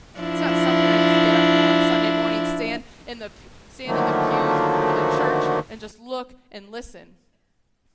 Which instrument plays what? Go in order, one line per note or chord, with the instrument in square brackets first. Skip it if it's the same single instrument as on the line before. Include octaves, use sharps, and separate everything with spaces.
[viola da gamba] F3 D4 E4
[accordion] D3 D#3 F3 F#3 A3 A#3